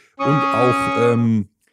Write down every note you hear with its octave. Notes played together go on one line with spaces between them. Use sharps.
C#4 C#6 D#6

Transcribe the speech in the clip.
und auch ähm,